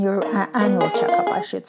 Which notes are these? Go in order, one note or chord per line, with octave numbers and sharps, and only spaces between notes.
D#3
B3
G#4
A#3
F4
G#4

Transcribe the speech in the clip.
your annual checkup, I should